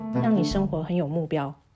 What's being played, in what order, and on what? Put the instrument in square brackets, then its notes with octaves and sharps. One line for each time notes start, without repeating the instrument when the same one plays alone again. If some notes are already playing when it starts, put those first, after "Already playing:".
Already playing: [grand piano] A3
[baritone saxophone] B2 [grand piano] A3
[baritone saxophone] D3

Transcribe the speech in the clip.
让你生活很有目标。